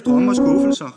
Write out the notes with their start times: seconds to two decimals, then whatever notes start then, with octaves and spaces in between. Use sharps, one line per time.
0.06 B3
0.37 C#4